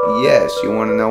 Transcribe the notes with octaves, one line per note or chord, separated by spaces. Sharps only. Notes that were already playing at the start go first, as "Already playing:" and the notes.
Already playing: B4 D5 B5 D6
D5
B4
B4